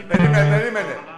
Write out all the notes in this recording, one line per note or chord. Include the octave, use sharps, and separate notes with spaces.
G3
F3
D3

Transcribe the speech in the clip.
Περίμενε, περίμενε.